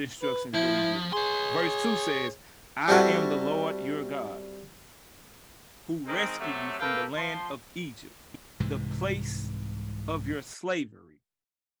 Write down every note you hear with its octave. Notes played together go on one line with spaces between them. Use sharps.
B4
F3 E4
G#4 C#5 C6
G3 C4 E4 F#4 A4
D#3 G#3 C4
C3 F#3 A3
A3 A#3 A4 B4 F5 G5
F3 C6
C2 G#2 C3 E3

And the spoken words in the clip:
instructions did he give them? Verse 2 says, I am the Lord your God who rescue you from the land of Egypt, the place of your slavery.